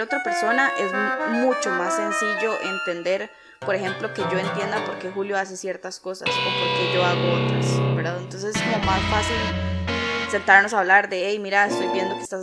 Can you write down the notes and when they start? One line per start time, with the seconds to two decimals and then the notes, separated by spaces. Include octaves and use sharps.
0.10 F#5
0.26 F4
0.49 C#5
0.93 C4
1.19 D#4
1.33 G#5
1.51 D5
1.65 C4
1.85 E4
2.10 D#5
2.38 A5
2.64 F6
3.62 C3
3.85 G4 C5 D5 G5 G#5
4.18 E3 F3 C4 A#4 A5
4.43 F#4 G4 C#5 D5 E5 F5
4.60 G#4 A4
4.75 A#2 G3 C#5 D5 A5 A#5
6.27 C2 B4
8.55 D2 E3 G3 A3
8.83 A1 F2 G#3 D#4 E4
9.36 F2 F#3
9.89 A#3 C#4 F4
11.67 A#2 B3 C#4 F4 D5 E5 A5